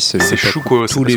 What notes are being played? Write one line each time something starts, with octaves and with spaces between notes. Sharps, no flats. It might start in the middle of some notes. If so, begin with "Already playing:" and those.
A6